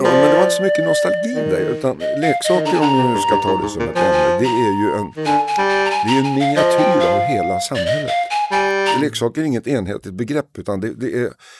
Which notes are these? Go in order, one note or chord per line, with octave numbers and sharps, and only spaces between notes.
F3 D5
D#3
D#5
F5
D#5
D#3
D3 A#5
G#5
D3 A#5
C3
G2
G2
G#2
G#2
A#2
F3 G#5
G#5
A#5
D#3
D3 G#5
G#5
G3
G#5
A#5
G#5
A#5
G#5
F5
F3 D#5
G5
F5
D5
D#5
F5
G#5
G3 G#5
A#5